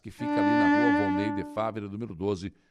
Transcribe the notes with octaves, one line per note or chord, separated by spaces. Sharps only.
D4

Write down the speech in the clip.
que fica ali na rua Volney de Fávera, número 12,